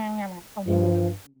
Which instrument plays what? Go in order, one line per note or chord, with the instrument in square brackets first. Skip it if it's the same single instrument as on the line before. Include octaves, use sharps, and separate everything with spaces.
[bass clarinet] G2 [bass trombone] F3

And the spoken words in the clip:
அப்படின்னு இருப்பேன்